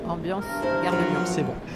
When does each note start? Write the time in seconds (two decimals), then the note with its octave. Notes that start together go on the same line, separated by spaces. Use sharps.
0.39 G2 A#4
0.62 E4 C5
0.90 F3 F#3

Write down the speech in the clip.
Ambiance Gare de Lyon. C'est bon.